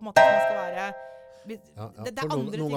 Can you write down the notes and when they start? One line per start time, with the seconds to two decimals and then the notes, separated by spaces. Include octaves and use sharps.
0.16 C5 D#5 E5 G5 A#5